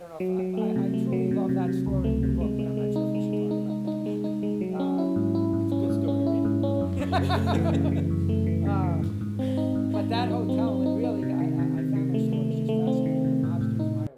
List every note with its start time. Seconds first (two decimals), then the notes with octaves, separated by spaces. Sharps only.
0.20 F#3
0.39 F#3
0.57 A3
0.76 C3
0.94 A3
1.13 F#3
1.31 C3
1.49 C3
1.68 C3
1.86 C#2
2.04 A3
2.23 C3
2.41 G#3
2.59 G#3
2.77 G#3
2.96 D#4
3.15 G#3
3.33 G#3
3.51 D#4
3.70 D#4
3.87 D#4
4.06 G#3
4.24 D#4
4.43 G#3
4.61 F#3
4.80 C#4
4.98 E4
5.16 G#2
5.35 E4
5.53 G#2
5.72 C#4
5.90 G#2
6.08 C#4
6.26 E4
6.45 G#2
6.63 C#4
6.81 F#2
7.00 F#2
7.18 C#3
7.37 A3
7.55 E3
7.73 C#3
7.92 E3
8.10 F#2
8.29 A3
8.46 E3
8.66 C#3
8.83 E3
9.02 G#2
9.21 G#2
9.39 C4
9.57 D#4
9.75 G#2
9.94 D#4
10.12 F#3
10.30 D#4
10.49 C4
10.67 C4
10.86 D#4
11.04 D#4
11.23 C3
11.40 D#3
11.59 C3
11.77 C3
11.96 D#3
12.14 A3
12.33 A3
12.51 A3
12.69 A3
12.87 C4
13.06 D#3
13.24 C3
13.43 A2
13.61 A2
13.79 D#4